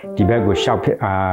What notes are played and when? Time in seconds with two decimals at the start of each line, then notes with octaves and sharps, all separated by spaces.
0.03 G3
0.21 F4
0.38 A4
0.53 G4
0.57 A4